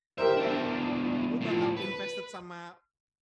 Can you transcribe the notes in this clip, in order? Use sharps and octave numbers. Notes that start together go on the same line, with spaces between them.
G4 A#4 C5 E5
E2 D4
A2 F3
B4